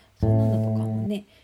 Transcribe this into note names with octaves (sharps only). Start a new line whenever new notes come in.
A2